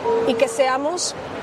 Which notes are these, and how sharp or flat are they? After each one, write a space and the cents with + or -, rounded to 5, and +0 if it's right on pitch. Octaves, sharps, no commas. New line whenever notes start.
A#4 -40 A#5 +35